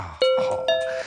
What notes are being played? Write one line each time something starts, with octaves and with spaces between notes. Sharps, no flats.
C5
E5